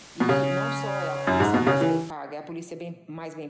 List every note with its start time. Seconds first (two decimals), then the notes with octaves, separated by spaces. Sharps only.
0.20 B2
0.29 C#3
1.27 F#2
1.40 G#2
1.54 B2
1.67 C#3
1.81 E3